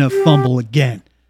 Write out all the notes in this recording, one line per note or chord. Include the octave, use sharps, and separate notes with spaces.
G4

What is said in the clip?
to fumble again.